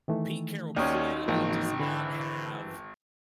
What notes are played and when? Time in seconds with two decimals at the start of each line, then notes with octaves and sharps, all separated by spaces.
0.08 D#3 E3 A3
0.76 D#2 C#4 D#4 F#4 D5 D#6
1.28 G#1 E3 F3 A#3
1.80 D3 E3